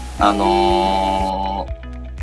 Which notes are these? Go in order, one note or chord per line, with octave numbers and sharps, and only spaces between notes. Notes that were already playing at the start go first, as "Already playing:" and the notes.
D#4 E4 A4 C5 D#5
F4 G#4 F#5
G3 D4 E4 G4 G#4 A#4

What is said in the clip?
あのー